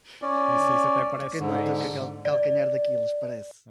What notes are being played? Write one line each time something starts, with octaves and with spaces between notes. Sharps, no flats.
C#4 D5
G#2 D3
D5